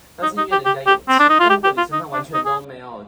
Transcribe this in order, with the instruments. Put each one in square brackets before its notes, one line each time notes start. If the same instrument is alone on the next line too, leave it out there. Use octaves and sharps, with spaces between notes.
[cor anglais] D#4
D#4
G4
G4
G4
C4
D4
D#4
F4
G4
G4
F4
D#4
D4
D#4
G#4